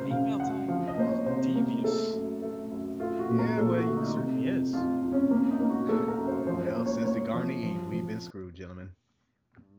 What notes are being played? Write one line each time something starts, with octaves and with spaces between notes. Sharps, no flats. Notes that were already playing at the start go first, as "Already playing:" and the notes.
Already playing: F#2 C#3 A#4 C5
C#3 F5
F#2 F#5
F3 F5
D#5
A#3 C5
C#5
C3 C5
A#3 A#4
A3 A4
F#2
A3
F#2
A3 F4
F#4
A#2
A#4
A#2 A4
F#4
A3
D#4
C3
F2
F2 F4
F2
C#4
A#3 C#4
D#4
A#3
F#4
A#3 A4
A#4
F#2
C5
F3 C5
C5
A#3
C#5
A#3 C#5
F3
F3
F3